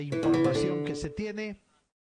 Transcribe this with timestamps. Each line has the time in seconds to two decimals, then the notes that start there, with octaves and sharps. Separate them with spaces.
0.12 E3
0.23 E2
0.34 E3
0.44 C3
0.55 D3